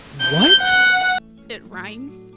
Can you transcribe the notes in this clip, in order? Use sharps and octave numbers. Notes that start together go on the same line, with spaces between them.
G6
F#5